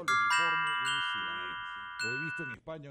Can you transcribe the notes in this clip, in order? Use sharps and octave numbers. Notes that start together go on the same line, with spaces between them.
D6 F6 G#6 C7
B5 G6 A#6 E7 F#7
F#7
F#6 F7 G7
F#6 E7